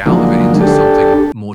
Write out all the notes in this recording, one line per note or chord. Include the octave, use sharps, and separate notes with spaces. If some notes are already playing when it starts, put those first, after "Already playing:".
D3 F3 F#3 G#3 A#3 D#4
D4 G4 A4